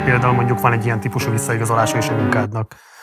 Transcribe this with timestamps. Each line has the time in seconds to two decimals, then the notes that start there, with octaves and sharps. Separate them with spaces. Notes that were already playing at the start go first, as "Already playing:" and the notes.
Already playing: D2 G2 D3 G3
0.31 G2 G3
1.20 C#3 C#4
1.75 D4
1.79 D#3 D#4
1.94 D3 D4
2.09 C#3 C#4
2.19 B2 B3
2.29 A#2 A#3